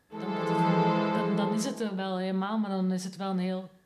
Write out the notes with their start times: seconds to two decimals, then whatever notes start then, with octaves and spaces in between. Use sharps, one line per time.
0.15 E3 F3 G#3 A4 C5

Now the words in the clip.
dan wordt het een... Dan, dan is het er wel helemaal, maar dan is het wel een heel...